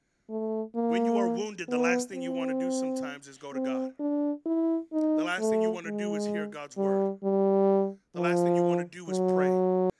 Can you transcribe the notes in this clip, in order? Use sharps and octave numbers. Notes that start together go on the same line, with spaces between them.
A3
A#3
B3
C4
C4
D4
E4
D#4
A3
G#3
G3
G3
F3
F#3